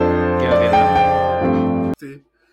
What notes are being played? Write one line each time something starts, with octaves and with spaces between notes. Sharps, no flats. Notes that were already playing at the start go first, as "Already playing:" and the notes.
Already playing: F2 F3 D4 A4 C5
D5
G5
G5
G2 F3 A3 C4